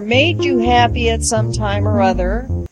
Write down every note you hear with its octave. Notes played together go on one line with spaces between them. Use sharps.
G#2
F4
D2
G#2
D2
A#2
C2
G2
A#3
G#1
F2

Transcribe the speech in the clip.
made you happy at some time or other.